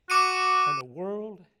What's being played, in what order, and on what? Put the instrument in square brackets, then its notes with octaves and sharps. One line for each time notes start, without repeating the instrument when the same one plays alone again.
[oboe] F#4 [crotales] D6 C#7 D#7